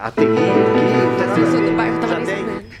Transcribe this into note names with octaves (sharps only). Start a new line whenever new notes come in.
A2 A3
B2 B3
G3
A2 A3
B2 B3
B2 B3
E3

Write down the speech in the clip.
a TI aqui, não tem Nossa, nada eu a sou ver. do bairro, tava Já nem tem sabendo.